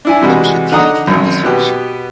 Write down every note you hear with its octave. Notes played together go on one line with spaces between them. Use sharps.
D4 E4 G#5
C3 E3 G3 G#3 F#4
D3 D#4 F#5 A#5 D#6
G#1 F#2
B2 B3 G4